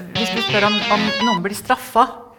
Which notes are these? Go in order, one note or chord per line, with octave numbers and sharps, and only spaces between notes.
F#3
G4
C3
G#4
A#3
F2
C#5
B5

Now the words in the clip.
Hvis du spør om, om noen blir straffa